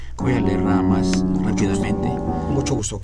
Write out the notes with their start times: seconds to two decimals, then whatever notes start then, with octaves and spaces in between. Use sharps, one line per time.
0.20 F#2
0.44 F#3
0.65 F#2
0.89 F#3
1.12 D3
1.34 D3
1.57 G3
1.80 E2
2.03 E2
2.27 E2
2.50 D3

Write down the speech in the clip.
Voy a leer nada más rápidamente. Con mucho gusto.